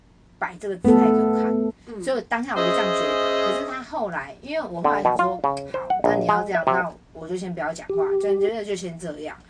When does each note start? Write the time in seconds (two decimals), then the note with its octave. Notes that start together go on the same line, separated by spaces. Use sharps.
0.85 A3 B3 A4
2.57 C#4 G#4 C5 D#5 E5
4.84 D3
5.05 B2
5.19 F4
5.44 C#3
5.74 C5
5.90 F#5
6.04 A#1
6.29 G#3
6.55 E5
6.67 C3
7.90 G4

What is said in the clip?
摆这个姿态给我看？嗯，所以当下我就这样觉得。可是他后来，因为我后来想说，好，那你要这样，那我就先不要讲话，真真的就先这样。